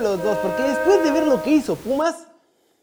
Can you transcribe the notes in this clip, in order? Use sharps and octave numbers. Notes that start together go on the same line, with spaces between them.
D#4 C5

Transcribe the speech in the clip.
los dos, porque después de ver lo que hizo Pumas,